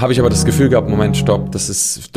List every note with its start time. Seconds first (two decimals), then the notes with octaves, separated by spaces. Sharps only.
0.15 E2 D#3 F#3
0.83 C#2 C#3 F#3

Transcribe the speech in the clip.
habe ich aber das Gefühl gehabt, Moment, stopp, das ist